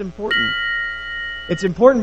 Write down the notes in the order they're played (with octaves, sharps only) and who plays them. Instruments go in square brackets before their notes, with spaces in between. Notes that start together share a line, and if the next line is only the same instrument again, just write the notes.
[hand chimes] F6 B6 [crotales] A#6 F#7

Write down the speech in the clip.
important. It's important